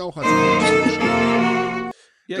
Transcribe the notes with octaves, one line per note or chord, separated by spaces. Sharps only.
F#2 D#3 A#3 D#4 C5
A4
C3 F3 A#3 A4
F#4